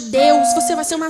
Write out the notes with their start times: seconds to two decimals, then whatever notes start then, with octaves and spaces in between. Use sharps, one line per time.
0.15 B3 F5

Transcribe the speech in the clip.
Deus. Você vai ser uma